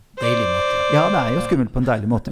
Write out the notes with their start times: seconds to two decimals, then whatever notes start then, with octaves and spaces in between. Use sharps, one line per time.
0.18 C5 D5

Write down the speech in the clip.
deilig måte. Ja, det er jo skummelt på en deilig måte.